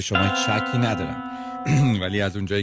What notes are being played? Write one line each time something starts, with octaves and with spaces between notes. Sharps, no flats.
B3 C4 F5